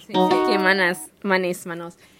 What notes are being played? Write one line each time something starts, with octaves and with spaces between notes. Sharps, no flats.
F#3 D#4
F#4